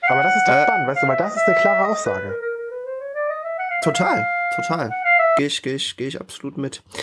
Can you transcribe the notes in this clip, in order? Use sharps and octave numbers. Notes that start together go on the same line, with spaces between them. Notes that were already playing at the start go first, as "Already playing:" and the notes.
F5
F#5
F5
E5
D#5
E5
D#5
B4
A#4
A#4
A#4
B4
C5
C#5
D5
D#5
E5
F#5
F5
E5
F5
F#5
F5
E5